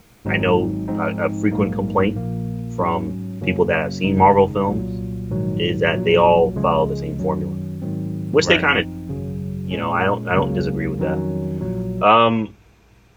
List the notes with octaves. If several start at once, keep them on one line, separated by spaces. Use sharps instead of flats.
G#1 G#2 F#3 C4 D#4
G#2 F3 C4 D#4
A#1 G#2 F#3 A#3 D#4
A#1 A#2 F3 A#3
G#2 F#3 C#4
F#2 C#3 F#3 A#3 C#4
G#1 F#2 C#3 G#3 D#4
C2 A#2 F#3
A#1 G#2 D#3 F#3
A#1 A#2 F#3
C#2 C#3 F3 G#3
F#2 D#3 F#3 C#4
G#2 D#3 F#3 C4
G#1 F#2 F3 C4 D#4
G#1 F#2 C#3 F#3
A#2 G#3 C#4
C#2 C#3 F#3 A#3
F2 D#3 F#3 C#4
A#1 A#2 F#3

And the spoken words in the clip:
I know a, a frequent complaint from people that have seen Marvel films is that they all follow the same formula, which right. they kind of, you know, I don't I don't disagree with that. Um,